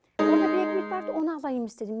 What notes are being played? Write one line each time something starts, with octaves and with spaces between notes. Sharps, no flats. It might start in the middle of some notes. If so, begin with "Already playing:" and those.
G#3 D#4